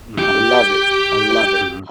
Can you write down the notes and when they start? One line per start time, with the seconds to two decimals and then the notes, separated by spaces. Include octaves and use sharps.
0.19 G4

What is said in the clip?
I love it. I love it. Mhm.